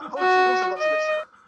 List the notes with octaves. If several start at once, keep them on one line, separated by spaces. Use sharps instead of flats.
F#4
D#5